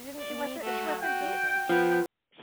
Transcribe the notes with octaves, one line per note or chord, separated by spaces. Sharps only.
D5
A3 F#4
F#4 G5
F3 B3